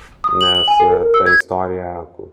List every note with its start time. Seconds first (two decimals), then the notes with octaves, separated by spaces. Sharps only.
0.24 D#6
0.41 F#7
0.55 F#7
0.68 G#5
0.80 A4
0.92 A#4
1.14 E6
1.26 G#6